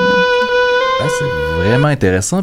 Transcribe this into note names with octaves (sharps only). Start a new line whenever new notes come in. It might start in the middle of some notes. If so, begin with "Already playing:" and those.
Already playing: B4
B4
C5
B4